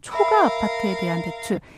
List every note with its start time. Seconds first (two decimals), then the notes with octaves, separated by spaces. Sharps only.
0.11 A#4 E5 F5 B5 E6